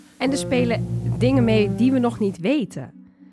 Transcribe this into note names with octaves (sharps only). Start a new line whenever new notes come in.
B1 A#2 F3
G3